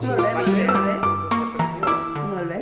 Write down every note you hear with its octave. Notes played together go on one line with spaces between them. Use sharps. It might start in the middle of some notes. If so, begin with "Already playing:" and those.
Already playing: A#2
F4 D6
G3
E6
G3 D6
G2 D6
A#3 C#6
E3 A#5
E6
E4 D6
D3